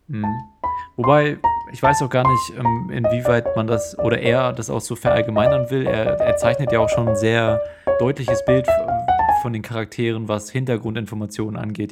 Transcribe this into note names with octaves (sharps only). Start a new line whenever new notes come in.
A5
B5
C6
A#5
A5
C6
A#5
D#5
D5
C#5
D5
D5
C#5
D5
D#5
D5
C#5
D5
D#5
D5
D5
C#5
D5
D#5
D5
C#5
D5
C#5
C#5
D5
E5
F5
F#5
A5
G#5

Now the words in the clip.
Mhm. Wobei, ich weiß auch gar nicht, ähm, inwieweit man das oder er das auch so verallgemeinern will. Er, er zeichnet ja auch schon sehr deutliches Bild von den Charakteren, was Hintergrundinformationen angeht.